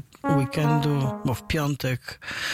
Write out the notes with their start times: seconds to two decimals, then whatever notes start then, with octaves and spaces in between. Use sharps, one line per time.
0.24 C#4
0.63 A#3
1.02 G#3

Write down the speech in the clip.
weekendu, bo w piątek